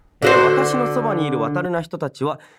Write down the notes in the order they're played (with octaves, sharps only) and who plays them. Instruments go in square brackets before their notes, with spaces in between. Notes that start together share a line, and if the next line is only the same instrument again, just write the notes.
[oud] D3 F#4 C5